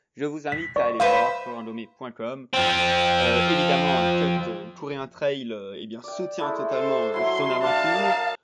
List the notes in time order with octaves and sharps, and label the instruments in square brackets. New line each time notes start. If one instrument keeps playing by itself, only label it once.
[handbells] B6
D5 C#6
[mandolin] B4 C5 E5 [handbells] F5
[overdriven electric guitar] F3 C4
[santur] D5 G5
G#3 A3 E4
[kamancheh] A4 C5
[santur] F#3 E4 [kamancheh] C6
[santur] D4 [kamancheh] F5 A5
[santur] A#4 D#5